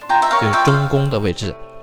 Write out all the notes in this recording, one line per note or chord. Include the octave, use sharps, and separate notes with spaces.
F4 G5 A#5
E5
A#4 C#5 F5
F4 E5 G5
F5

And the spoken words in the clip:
就是中宫的位置。